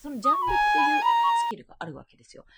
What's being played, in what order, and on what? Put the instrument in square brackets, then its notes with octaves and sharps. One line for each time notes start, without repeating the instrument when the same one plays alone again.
[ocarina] D#6
C#6
B5
[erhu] G#5 [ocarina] A#5
[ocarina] B5
[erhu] A#5 [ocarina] B5
[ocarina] C#6